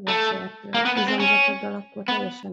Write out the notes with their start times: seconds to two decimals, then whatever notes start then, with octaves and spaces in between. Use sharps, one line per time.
0.08 A3
0.74 A#3
0.85 B3
0.97 B3
1.08 C4
1.20 C#4
2.08 B3